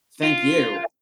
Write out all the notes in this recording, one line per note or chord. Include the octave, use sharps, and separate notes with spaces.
F4